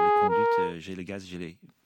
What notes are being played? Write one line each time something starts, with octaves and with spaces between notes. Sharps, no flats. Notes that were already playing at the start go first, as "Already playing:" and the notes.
Already playing: G#4
A#4